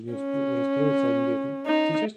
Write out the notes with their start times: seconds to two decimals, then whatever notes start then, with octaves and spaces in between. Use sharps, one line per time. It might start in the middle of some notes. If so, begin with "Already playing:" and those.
0.13 C#4
1.66 D#4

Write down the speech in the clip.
не успел расстроиться, они говорят, сейчас